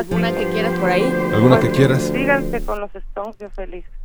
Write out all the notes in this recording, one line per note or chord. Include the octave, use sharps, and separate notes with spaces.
G2 F3 B3 G4 C5
D2